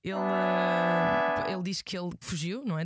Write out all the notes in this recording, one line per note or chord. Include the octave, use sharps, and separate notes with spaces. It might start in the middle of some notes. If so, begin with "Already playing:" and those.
B3 D4 E5 G#5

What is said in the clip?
Ele, ele diz que ele fugiu, não é?